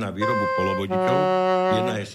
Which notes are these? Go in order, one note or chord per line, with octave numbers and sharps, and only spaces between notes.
C5
F#3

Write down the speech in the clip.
na výrobu polovodičov, jedna je v